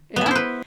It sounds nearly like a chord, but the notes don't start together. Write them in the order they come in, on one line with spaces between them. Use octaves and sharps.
B3 E5 E4 C5 B4